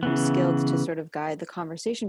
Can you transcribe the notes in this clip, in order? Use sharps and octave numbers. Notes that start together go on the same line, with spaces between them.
C#3 E3 B3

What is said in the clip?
who's skilled to sort of guide the conversation.